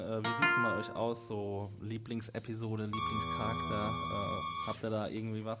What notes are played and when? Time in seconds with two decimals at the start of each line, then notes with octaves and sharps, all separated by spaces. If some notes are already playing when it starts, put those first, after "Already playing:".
0.24 A#3
0.42 F4
2.93 E2 C#6 D6